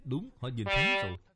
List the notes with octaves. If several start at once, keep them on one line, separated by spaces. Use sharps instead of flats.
G3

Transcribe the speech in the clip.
Đúng, họ nhìn thấy rồi,